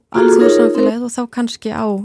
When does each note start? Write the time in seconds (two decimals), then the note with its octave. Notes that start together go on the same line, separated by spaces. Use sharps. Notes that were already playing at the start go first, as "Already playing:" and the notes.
0.14 A#3 F4 F#4 G#4 A4
0.39 D#4 F4 G#4 A#4 C#5
0.75 C4 D#4 A#4 C5